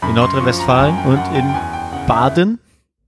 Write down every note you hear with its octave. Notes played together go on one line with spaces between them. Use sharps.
F#2 B5
C6
F3 C#6
A#5
G5
F#2 G#5
G5
F#2 F#5
G5
G5
E2 G#5
G5
C#3 F#5
E5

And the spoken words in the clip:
In Nordrhein-Westfalen und in Baden.